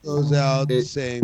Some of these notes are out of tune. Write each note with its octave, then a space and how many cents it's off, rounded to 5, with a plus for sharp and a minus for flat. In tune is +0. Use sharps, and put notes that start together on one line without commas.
D3 +5